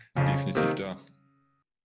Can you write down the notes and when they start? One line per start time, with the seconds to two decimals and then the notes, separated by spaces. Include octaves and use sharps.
0.16 F2 C#3
0.55 C3 D#3 A#3